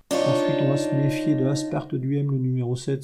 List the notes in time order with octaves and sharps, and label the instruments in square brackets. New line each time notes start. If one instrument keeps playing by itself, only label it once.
[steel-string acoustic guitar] D4 D#4 F4 C#5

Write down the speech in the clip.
Ensuite, on va se méfier de Asparte du M, le numéro 7.